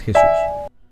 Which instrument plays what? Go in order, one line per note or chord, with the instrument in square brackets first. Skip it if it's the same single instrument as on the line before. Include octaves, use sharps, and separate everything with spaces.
[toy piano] D5 G#5 [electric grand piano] E5